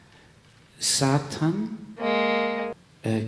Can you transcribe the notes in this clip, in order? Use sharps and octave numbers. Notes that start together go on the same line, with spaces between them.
G#3 A#3